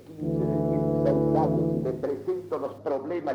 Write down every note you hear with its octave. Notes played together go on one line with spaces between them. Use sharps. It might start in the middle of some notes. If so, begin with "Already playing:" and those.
D2 D3 E3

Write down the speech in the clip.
15, de 16 años y le presento los problemas,